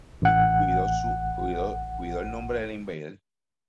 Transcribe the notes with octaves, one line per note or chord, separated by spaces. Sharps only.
A1 F#5